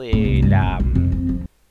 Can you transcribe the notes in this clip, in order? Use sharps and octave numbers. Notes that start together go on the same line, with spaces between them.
A2
C2
G2
F1
B1
F2
C4
F3